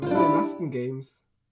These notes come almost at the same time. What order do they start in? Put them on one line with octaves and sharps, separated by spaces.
F4 C5 D4 E4 G4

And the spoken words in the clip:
Was sind denn Maskengames?